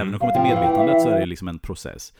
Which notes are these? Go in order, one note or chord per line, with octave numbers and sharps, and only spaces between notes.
G3 F5
F3 G5
E3 F5
G5
E5